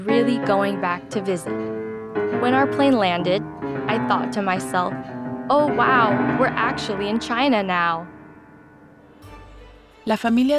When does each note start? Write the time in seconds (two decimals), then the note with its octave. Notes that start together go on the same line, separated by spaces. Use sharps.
0.08 C#3 C#4
0.43 C3 C4
1.12 C3 C4
1.47 A2 A3
2.15 G#2 G#3
2.32 A#2 A#3
2.50 G#2 G#3
3.19 D#2 D#3
3.62 C#3
3.75 C3
3.88 B2
4.56 C3
4.91 C3
5.09 B2
5.25 C3
5.59 C3
5.68 C#2 C#3
5.86 C#2 C#3
5.94 C3
6.02 B2
6.11 C3
6.19 D2 D3
6.28 D#2 D#3
6.63 D2 D3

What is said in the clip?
really going back to visit. When our plane landed, I thought to myself, oh wow, we're actually in China now. La familia